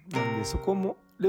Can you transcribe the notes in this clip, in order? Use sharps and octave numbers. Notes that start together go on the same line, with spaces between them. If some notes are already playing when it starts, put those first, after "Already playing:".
C3 A#4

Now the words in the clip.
なんでそこも